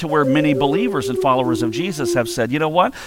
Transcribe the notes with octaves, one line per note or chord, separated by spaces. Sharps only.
C#5
C5
C#5
G4
G4
F#4
E4
F4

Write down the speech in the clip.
to where many believers and followers of Jesus have said, you know what?